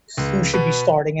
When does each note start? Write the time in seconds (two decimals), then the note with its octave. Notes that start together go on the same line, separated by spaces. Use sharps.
0.17 C#2
0.53 B2 B3